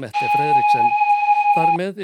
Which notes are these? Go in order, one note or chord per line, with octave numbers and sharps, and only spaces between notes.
G#5